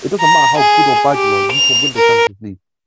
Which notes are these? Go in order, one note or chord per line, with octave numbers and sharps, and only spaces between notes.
A#5
G#4
G4
F7
A#4